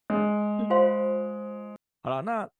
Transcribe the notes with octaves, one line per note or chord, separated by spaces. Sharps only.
G#3
F4 C5 F5 C6